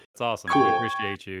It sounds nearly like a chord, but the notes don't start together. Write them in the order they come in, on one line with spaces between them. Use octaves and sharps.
G#6 C#6 G5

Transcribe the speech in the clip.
It's awesome. We Cool. appreciate you.